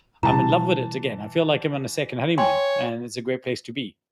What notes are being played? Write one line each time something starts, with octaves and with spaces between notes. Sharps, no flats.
B2 E3 G3 A5 A#5
C#5 G5 G#5 C6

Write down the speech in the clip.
I'm in love with it again. I feel like I'm on a second honeymoon and it's a great place to be.